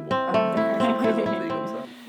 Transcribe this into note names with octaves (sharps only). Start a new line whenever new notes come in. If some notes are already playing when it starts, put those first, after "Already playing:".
Already playing: E4
C4
A3
E4
C4
E4
E4
C4